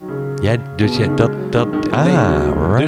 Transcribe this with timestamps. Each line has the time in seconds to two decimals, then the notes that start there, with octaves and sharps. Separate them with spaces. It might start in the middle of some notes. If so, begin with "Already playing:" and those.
Already playing: D#3 F#3
0.08 C#3
0.83 B2
0.95 C#3
1.07 D#3
1.18 G#3
1.37 F#3
1.56 D#3
1.73 D#3
1.91 B2
2.03 C#3
2.17 D#3
2.28 F#3
2.41 F#3
2.46 G#3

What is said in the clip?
Jij, dus je, dat, dat, ah, right.